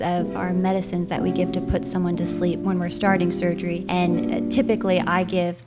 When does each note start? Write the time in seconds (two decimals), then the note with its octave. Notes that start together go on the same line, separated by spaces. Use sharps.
0.17 G3 C4 E4 G#4 B4
1.14 C3 F3 A3 C#4 F#4
2.09 G#2 F3 A3 D4
3.05 D#3 G3 C4 F4
4.02 A#2 G3 B3 D4 F#4
4.96 G2 E3 A3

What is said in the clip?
of our medicines that we give to put someone to sleep when we're starting surgery. And uh, typically I give